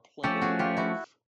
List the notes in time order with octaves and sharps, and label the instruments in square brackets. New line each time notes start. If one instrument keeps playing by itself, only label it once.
[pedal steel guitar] F3 A3 C#4 [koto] G4 A4
[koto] F#4 G#4
F4 G4
E4 F#4